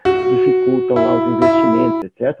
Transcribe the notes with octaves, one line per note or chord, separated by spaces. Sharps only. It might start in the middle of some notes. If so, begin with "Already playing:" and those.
F#4
E4
E4